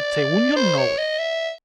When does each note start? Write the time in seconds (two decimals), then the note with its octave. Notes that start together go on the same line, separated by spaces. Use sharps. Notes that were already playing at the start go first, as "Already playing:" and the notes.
Already playing: D5
0.56 C5
0.77 C#5
0.98 D#5
1.18 E5